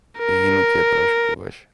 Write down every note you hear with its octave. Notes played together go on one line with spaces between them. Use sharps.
A#4